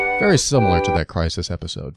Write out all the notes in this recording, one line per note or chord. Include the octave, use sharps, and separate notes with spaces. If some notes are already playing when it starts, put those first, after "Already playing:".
Already playing: D4 G4 B4 F#5
D4 G4 B4 G5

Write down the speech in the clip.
Very similar to that crisis episode.